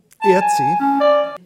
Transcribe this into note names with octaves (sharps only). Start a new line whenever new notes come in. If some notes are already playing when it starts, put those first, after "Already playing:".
A5
G#5
C#4
D5